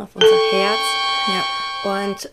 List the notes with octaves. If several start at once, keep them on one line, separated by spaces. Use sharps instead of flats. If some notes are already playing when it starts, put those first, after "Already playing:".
A4 G5 C#6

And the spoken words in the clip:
auf unser Herz. Ja. Und